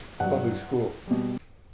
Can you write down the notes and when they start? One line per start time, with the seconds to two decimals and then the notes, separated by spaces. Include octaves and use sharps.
0.20 G2 F#3 F#5
1.07 B2 G3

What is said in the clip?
public school.